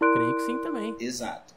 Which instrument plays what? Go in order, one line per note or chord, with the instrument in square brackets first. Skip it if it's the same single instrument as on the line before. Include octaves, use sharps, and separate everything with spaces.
[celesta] E4 A#4 D5 C6 F#6 D7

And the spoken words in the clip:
Creio que sim também. Exato.